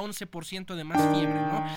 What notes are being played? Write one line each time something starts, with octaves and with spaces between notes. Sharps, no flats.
D#3 D4 G5